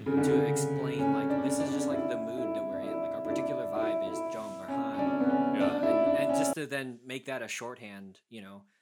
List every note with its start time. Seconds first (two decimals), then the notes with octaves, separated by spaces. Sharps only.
0.06 C#3
0.17 D3
0.27 C#3
0.99 C#4
1.30 D4
1.60 D4
1.91 E4
2.37 E4
2.73 D4
2.84 E4
3.25 E4
3.30 D4
3.76 E4
4.07 E4
4.68 C#4
4.94 C#4
4.99 D4
5.20 B3
5.30 C#4
5.60 D4
5.83 E4
6.06 D4
6.29 C#4